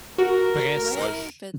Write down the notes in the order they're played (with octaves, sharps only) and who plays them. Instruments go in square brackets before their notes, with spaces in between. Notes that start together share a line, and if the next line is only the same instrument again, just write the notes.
[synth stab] F#4 [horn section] A#4